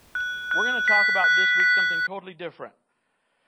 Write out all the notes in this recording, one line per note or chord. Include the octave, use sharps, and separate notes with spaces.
F#6
F#6
B6
F#6
B6